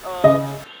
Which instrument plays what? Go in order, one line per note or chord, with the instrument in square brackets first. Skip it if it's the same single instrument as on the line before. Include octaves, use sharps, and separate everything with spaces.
[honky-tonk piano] C#3 D#5